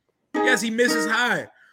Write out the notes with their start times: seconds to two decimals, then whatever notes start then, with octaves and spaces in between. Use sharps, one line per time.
0.34 D#4 G#4
0.88 D#4 A#4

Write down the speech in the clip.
Yes, he misses high.